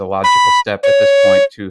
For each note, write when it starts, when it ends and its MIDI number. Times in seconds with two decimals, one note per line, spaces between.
0.24 0.60 83
0.83 1.44 73